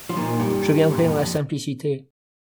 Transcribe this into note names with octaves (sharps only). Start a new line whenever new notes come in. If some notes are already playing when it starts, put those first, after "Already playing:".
F3
A#2 D#3
G2
A#2
G2
F2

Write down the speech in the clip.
je viendrai dans la simplicité,